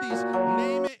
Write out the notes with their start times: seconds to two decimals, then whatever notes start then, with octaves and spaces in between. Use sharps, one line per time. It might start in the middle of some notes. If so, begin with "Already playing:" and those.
Already playing: F#4
0.10 A#2
0.33 F#3